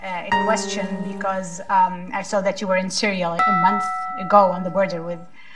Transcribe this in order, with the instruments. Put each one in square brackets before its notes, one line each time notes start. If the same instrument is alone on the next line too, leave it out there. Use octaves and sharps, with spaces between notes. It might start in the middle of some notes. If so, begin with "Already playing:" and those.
[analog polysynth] G3 G#3 [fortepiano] A#5
[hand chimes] F#5 E6 B6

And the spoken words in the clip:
a question because um, I saw that you were in Syria a month ago on the border with